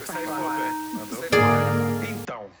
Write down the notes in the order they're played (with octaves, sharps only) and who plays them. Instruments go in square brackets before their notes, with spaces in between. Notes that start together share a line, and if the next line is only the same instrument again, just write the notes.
[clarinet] D#4
[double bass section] G#2 D3 A#3 [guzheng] G#4 D5 [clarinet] A#4